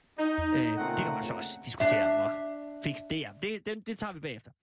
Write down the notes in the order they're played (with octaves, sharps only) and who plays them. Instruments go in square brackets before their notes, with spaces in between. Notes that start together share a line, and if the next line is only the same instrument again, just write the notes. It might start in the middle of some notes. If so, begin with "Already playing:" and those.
[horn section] D#4
A#2 C#3 A3 C4 F#5 A#5
[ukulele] D4 E5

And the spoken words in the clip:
Øh, det kan man så også diskutere, hvor fix det er. Det, det, det tager vi bagefter.